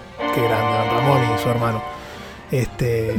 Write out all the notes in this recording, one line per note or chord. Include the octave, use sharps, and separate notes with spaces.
A#3 D4 D5 F#5 C6